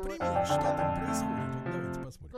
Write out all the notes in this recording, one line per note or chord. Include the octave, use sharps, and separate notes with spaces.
F2 C5 F5
D5 G5
D3 D5 G5
A5
D5 G5
F2 D5 G5
A3
C3
F3